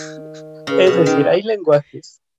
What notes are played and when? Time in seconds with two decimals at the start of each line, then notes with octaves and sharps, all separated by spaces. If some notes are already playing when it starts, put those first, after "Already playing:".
Already playing: D#3
0.67 C#3 C#4 G#4 B4
0.87 B2
1.06 D#3